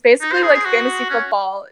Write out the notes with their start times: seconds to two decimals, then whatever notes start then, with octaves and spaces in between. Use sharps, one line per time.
0.21 D#4
0.32 C5
0.43 G#4
0.54 G#4
0.66 F#4
1.10 C#4